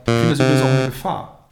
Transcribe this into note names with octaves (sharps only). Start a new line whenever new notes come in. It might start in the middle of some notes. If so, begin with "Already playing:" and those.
A#2
C3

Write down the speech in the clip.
Ich finde das übrigens auch eine Gefahr.